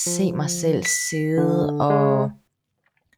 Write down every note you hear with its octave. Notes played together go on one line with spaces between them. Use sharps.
F3
B6
D3
G#3